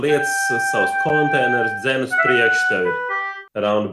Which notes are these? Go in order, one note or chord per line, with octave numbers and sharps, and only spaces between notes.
G5
F#5
E5
F#5
B4
G4